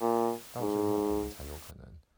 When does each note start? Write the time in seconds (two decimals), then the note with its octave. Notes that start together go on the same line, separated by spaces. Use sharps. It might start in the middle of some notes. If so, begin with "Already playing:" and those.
Already playing: A#2
0.62 G#2